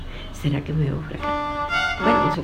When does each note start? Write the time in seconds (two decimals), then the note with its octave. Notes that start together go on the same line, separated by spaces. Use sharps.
1.20 D4
1.70 F5 F#5
2.00 F#3 D4